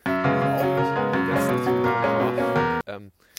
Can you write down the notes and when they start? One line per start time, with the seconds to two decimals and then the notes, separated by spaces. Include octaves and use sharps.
0.06 F#2 E5
0.24 C#3 G#3 B3
0.42 C#3
0.60 F#3 C#4
0.77 C#3 A#4
0.96 G#3 B3
1.13 F#2
1.31 C#3 G#3 C#4
1.49 B2
1.66 F#3 B3
1.84 A#2 A#4
2.02 G#3 C#4
2.20 B2
2.38 A#3 C#4
2.56 E2 A#4